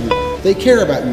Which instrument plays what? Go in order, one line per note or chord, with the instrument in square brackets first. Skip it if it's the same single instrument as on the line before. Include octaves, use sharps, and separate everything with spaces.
[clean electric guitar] B4